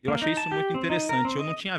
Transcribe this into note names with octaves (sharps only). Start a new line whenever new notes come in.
A#3
D#4
A5
G4
C4
D#4
A#4
C4
D#5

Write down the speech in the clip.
eu achei isso muito interessante. Eu não tinha